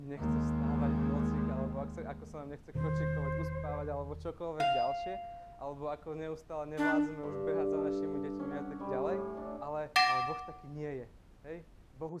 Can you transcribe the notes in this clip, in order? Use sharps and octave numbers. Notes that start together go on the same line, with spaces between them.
D#2 G#3
E1 B2 D#3 C5
F5
D4
G2
A4
C#4
F#5
G3
A2
D4
F#5 D6 A6 A#6 D7 E7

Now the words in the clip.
nechce vstávať v noci, alebo ako sa, ako sa nám nechce kočikovať, uspávať, alebo čokoľvek ďalšie, alebo ako neustále nevládzeme už behať za našimi deťmi a tak ďalej. Ale, ale Boh taký nie je. Hej? Bohu